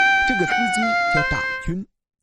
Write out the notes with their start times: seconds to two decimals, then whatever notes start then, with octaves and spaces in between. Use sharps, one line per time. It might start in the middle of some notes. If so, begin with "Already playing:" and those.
Already playing: G5
0.49 F#5
0.83 F5
1.17 C5